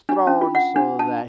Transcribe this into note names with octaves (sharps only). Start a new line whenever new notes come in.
D4
C#4
F4
F#5
D4
A5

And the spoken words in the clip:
throne so that